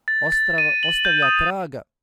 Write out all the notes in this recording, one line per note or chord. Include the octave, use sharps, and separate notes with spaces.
A6
A6
D#7
F#7
G6
D#6